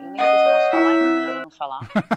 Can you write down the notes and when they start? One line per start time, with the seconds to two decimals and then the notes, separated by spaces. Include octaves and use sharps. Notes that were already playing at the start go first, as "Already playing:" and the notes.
Already playing: C#4
0.18 D#5 F#5
0.46 C#5
0.72 E4 E5
1.01 C4
1.28 C5